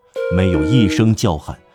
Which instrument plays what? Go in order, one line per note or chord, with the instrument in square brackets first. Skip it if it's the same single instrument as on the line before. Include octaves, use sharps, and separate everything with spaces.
[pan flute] A#4 [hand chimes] C5
[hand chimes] D#4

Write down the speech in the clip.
没有一声叫喊，